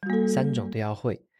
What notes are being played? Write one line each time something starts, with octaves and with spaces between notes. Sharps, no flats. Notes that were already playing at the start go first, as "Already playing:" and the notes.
G3 A#3 F#4 A4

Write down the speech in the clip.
三种都要会，